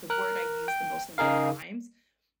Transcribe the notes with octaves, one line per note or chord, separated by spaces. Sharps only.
A#4 F#6
G5
C#3 D#4 G#4 A#4 F5